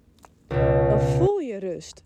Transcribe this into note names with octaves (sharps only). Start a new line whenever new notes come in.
C#2 B2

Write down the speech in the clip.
dan voel je rust.